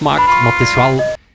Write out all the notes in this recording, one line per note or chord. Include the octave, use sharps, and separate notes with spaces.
D4 B4 B5
F4 B5 C#6
C#6
D5
D#5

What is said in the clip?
maakt, maar het is wel...